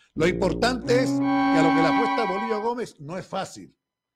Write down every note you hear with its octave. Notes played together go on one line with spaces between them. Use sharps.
A#1
C3 C#4
G5 B5 C#6